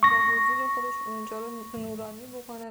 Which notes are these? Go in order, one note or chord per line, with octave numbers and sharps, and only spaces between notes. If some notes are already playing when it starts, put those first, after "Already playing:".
C#6 A#6